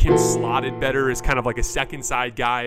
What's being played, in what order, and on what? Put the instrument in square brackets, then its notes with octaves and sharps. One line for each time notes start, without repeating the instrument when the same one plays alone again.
[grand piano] A#2 E3 F#4 A4